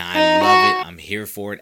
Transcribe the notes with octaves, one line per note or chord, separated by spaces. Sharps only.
D#4
F#4